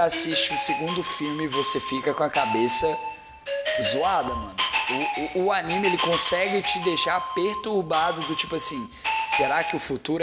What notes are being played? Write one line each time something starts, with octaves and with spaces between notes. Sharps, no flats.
E4
C#5
G#5
G#5
C6
C#6
C6
C6
A5
C#5
D#5
C#5
C6
C6
A5
A5
G#5
F#5
G#5
A5
C6
C#6
C6
F#5
G#5
C6
C#6
C6
A5
G#5
G#5